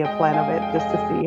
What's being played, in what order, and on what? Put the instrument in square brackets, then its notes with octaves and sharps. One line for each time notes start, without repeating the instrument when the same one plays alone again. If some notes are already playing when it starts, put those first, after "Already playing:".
[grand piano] G#3 D#5 G5
G#3
F5 G#5
F1
G5
G#3 F5
D#5 G5
F1 G#4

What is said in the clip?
a plan of it just to see